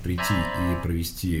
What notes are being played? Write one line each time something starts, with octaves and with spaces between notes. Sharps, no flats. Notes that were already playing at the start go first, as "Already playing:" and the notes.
C5 D5 E5 G#5 A#5 B5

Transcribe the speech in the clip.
прийти и провести